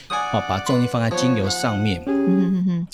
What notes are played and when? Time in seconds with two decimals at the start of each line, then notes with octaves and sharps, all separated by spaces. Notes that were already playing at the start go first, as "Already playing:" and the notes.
0.10 D5 F#5 G#5 D#6
0.66 B4 B5 C6
1.11 F3 B3 C#5
1.44 F#5
2.07 C#4 G4 G#4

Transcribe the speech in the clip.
哦，把重心放在精油上面。嗯哼哼哼。